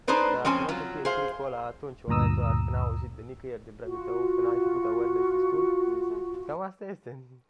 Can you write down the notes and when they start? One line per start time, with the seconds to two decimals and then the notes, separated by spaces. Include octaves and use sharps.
0.08 D4 D#4 G#4 B4 C5 D5
0.45 F2 C4 C#4 C5 G#5
0.69 F#3 F4
1.05 G#4 C5 F5
2.08 D2 G2 A#2 A#5 D#6 E6
3.85 F4 F#4